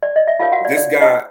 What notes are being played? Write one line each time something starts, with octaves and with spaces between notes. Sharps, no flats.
D5
D#5
E5
D#4 F4 G4 A#4 C#5 F5
F#4 F#5
D5
C#5
D5
D#4 D#5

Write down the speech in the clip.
this guy.